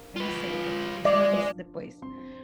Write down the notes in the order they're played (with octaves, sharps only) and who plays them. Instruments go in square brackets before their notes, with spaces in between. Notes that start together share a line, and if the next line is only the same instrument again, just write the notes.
[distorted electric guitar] F4 B4
[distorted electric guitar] G#3 [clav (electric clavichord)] D5